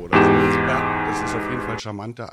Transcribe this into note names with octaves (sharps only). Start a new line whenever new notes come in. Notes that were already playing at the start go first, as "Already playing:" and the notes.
E2 G#2 G4 E7